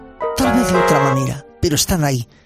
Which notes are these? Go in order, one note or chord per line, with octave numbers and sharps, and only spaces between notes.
A#4 D#5 B5
F#3 D5 F5 G#5
G#4 A#4 C5 E5
C#5 A#5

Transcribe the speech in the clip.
tal vez de otra manera, pero están ahí,